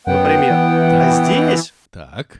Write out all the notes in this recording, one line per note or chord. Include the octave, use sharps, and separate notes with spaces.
F#2 B3 F#5 G5
E3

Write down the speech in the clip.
Например. А так. А здесь так.